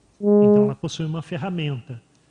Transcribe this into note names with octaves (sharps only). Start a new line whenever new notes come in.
G#3